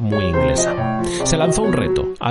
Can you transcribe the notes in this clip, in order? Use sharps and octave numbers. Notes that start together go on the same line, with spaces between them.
G3 C#5
C3 C5
F3 D#5
D5
A2 C#5
F3
C3 D5
D#3 F#3 D#5
B2 C#5
F#3